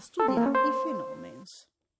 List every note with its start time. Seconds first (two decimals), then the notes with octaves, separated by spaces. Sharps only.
0.20 A4
0.28 C4
0.37 A#3
0.46 C#4
0.55 C5